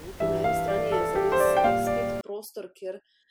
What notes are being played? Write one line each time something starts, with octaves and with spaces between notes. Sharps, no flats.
G2 E3 G3 E5
F5
D5
A4
G4
C5
D5
G5
A#2 G3 F5
D5